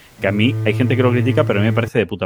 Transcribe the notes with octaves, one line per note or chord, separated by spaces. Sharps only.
A2
A2